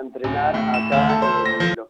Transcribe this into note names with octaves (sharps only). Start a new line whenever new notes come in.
D1
A2
E7
D2
A4
C5
A#6
F3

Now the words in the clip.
entrenar acá en lo